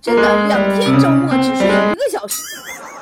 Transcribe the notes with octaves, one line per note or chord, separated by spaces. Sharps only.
A#3
G#3
G3
C3
C#3
C4
G3
G#3